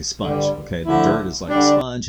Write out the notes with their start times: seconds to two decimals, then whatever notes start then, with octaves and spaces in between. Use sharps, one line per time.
0.22 G2 D3 G3
0.86 D3 F3 A3 E4
1.50 D3 G3 D4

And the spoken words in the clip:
a sponge. Okay, the dirt is like a sponge;